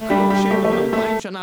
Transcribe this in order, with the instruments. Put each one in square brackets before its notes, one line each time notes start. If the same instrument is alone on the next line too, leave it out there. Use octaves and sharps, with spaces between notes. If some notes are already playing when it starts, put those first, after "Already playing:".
Already playing: [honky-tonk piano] A3
[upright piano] G3 [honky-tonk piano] D4
[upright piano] G3 [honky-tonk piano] G4
[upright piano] A3 [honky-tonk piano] G4
[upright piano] A3
[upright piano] A#3 [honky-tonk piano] G4
[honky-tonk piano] A3 [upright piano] A4